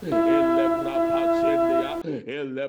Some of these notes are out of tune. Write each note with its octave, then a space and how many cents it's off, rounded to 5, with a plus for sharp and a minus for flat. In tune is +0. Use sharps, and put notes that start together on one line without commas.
E4 +25
E4 +30